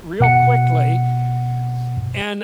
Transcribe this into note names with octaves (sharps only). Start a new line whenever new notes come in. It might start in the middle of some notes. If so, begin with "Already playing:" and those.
B2 F#5 C#7